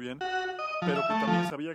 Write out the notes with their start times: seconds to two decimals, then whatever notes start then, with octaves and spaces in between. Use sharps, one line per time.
0.21 F#4
0.59 D#5
0.82 F3
0.96 E5
1.10 A3
1.27 F3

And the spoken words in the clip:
bien, pero que también sabía